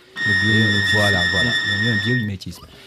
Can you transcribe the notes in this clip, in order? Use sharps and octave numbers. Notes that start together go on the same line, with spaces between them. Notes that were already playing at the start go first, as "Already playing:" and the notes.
A6 A#6